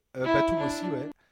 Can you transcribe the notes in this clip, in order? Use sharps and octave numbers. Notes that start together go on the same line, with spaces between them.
E4
D4